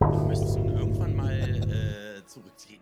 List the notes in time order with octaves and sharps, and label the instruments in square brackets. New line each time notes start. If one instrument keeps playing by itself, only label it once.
[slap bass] D1 G1